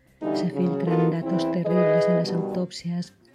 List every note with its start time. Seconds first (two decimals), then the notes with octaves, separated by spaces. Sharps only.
0.21 B2 D3 E3 G3 D#4
0.52 C#3 F#3
0.85 B3 D#4 F4 F#4 A4 A#4
1.22 E2 E3 C4 E4
1.64 E4 G#4 B4 D#5
2.22 G2 B2 D#3 G3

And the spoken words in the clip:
se filtran datos terribles de las autopsias,